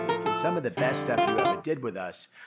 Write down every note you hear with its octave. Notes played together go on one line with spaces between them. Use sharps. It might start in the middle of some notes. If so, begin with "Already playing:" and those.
Already playing: A2 F3 A3
A#4
A4
F2 D3 G3
F4
G4
G4
F4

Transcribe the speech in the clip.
Week, and some of the best stuff you ever did with us